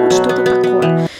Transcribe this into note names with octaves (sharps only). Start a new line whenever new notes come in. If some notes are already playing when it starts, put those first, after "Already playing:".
Already playing: B2 A3
F#3
B3
B3
B3
E3